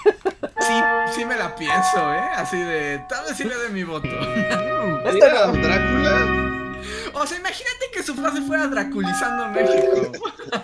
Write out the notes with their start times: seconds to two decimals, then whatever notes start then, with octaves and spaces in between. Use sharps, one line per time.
0.58 A#3 A5
1.66 F#5 C6 C#6 A6
4.04 B2 D#5
5.53 C2 A2 F#4 D#5
8.18 C#4
9.04 G5 D#6 G#6
9.55 F#4 G4 C5 E5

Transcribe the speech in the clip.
sí, sí me la pienso, ¿eh? Así de, tal vez sí le dé mi voto. Esta ¿Era Drácula? O sea, imagínate que su frase fuera Draculizando México.